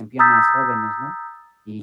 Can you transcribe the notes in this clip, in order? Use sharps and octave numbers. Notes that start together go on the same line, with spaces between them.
A#5 D#6 E6 G6 A6 B6